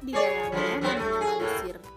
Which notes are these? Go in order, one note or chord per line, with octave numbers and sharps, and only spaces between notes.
G#4 C#5 D5
D3 F3 F#3
F#3 B3 C4
A3
G#4
A2 A#3